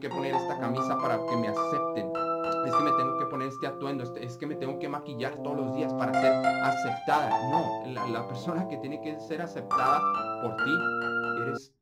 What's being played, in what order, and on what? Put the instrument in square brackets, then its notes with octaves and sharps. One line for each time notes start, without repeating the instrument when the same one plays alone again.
[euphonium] F3 [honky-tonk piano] A#5
[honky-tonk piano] A5
[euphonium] C3
[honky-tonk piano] D6
[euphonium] E3 [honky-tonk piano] C6
[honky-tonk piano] C6
D6
E6
E6
D6
[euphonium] F3
F3
D3
C3
[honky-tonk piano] F5
E5
F5
F5
G5
[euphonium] A2 [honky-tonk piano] G5
[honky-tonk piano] A5
A5
[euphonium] G2 [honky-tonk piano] C6
[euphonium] A2
A2
G2
[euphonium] G2 [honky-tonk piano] D6
[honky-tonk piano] E6
D6
[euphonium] A2 [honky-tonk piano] E6
[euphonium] A#2 [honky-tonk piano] F6
[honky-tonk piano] E6
F6
E6